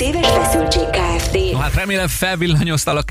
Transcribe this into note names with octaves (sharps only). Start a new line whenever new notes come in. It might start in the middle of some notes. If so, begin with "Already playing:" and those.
A#4 C5 D5 E5 G5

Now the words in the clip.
éves feszültség Kft. No hát remélem felvillanyoztalak